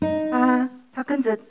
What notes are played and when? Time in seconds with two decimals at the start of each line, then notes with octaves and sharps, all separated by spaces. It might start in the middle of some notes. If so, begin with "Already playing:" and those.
0.02 D#4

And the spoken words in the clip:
他他跟着